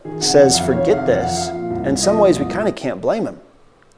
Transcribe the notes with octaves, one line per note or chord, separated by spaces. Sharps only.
D#3 G#4
C3 F#5
F2 F#5
F2 F5
D#3 C#5
C3
F5
F2
F#5
F2
F3 F5
A#2
C2
C2
F3 D#5
A#2
C2